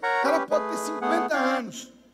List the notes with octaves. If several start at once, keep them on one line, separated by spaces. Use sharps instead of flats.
A#4 C#5 F#5 A#5 C#6
C#4 G4 B4
A3 G#4 B4
A3 B3 G#4 F#5
C#4 C#5 D5 F5 G5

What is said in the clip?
ela pode ter 50 anos,